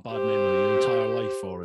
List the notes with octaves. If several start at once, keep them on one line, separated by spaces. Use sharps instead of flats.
G4 C5